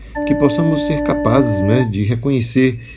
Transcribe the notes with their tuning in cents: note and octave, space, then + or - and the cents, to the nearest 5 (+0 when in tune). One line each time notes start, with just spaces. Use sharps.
D4 +0 D5 +0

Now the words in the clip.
Que possamos ser capazes né, de reconhecer